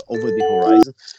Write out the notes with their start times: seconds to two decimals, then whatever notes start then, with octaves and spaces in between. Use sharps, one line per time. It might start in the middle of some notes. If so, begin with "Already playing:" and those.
0.15 A4
0.40 F#5
0.66 E4